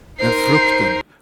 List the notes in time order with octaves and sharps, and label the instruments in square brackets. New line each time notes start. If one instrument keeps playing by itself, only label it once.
[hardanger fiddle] D#4 A#4 [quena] C5 [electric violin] C7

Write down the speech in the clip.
men frukten